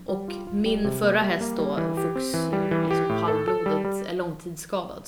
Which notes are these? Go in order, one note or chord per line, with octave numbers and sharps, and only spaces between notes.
G3
F4
F4
G3
C3
A#3
G3
A#3
G3
E3
G4
C4
E3
G3
E3
G4
A2
A4
A4
G3
G3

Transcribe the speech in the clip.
Och min förra häst då, Fux, eh, liksom halvblodet, är långtidsskadad.